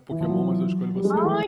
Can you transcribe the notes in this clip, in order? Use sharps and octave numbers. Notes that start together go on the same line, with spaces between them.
E3
F3
F#3
G3
G#3
A3
E3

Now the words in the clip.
Pokémon, mas eu escolho você. Ai,